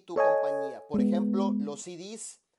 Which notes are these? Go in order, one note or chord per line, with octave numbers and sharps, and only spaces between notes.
A4 C#5 D#5 G#5
G#3 B3